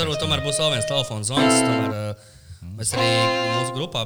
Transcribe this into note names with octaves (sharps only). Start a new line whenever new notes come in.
D#5
B2 C4 E4 A4 F5
C4 F4